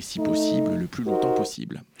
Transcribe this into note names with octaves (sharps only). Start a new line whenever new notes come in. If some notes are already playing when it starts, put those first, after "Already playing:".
A3 D#4
D#4 F#4 G4 A#4 C5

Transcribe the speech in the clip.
si possible le plus longtemps possible.